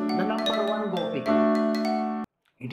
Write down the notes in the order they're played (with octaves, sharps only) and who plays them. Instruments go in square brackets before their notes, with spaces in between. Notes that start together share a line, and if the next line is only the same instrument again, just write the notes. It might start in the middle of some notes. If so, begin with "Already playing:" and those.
Already playing: [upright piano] F#3 A3 D4
[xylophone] F#5
E5
D5
E5
D5
C5
[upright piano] A3 D4 F#4 [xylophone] E5
[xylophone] E5
E5
F#5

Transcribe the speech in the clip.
The number one gopi. It